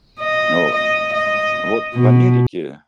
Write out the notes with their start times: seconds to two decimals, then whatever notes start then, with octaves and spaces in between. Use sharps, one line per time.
0.20 D#5
0.72 D#5
1.14 D#5
1.94 B2